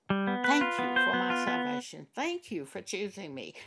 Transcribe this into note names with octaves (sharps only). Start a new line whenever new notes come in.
G3
B3
B4
F4
B3
C5
B3
F4
B3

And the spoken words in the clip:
Thank you for my salvation. Thank you for choosing me.